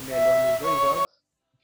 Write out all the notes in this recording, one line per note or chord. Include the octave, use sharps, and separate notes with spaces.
E5
C#5